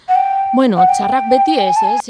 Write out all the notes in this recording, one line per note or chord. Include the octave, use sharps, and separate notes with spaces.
F#5
G5
F#5
G5
G#5
A5
G#5